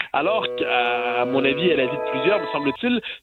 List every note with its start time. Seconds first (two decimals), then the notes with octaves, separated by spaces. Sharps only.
0.18 B2 B4
1.81 C#4 E4 A4 D#5
2.26 A5 B5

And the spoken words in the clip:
Alors qu'à mon avis, à l'avis de plusieurs, me semble-t-il,